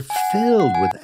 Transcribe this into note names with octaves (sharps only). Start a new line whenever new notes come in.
G#5
F#5
F#5
G#5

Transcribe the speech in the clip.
filled with